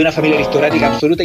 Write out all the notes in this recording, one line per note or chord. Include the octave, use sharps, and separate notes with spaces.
F3 F#3 B3
G#3 C4 G#4 D#5
D#4
A#2 A#3 C#4 F4 A#4
F2 C#4 C#5 E5 A5 E6